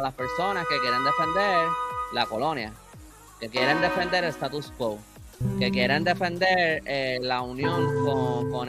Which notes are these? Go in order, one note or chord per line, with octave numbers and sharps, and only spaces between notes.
B4 B5 D#6
F#3 B3 D#4
B2 G3
A2 C#3 C4 A4 B5 G6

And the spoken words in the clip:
las personas que quieren defender la colonia, que quieren defender el status quo, que quieren defender eh, la unión con, con